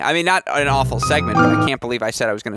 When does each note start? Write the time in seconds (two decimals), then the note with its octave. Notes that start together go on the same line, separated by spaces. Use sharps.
0.59 B1 C3
1.03 F2 D#6
1.35 A2 E3 B3 D#4 G5 D6 F6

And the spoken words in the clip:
I mean, not an awful segment, but I can't believe I said I was going